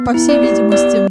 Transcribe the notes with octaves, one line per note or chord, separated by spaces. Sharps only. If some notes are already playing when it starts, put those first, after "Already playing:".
Already playing: B3
E4
D5
G4
B3 D5